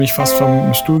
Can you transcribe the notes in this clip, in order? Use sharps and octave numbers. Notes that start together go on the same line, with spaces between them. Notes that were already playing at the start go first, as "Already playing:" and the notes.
Already playing: A3
C4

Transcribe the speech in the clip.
ich fast vom Stuhl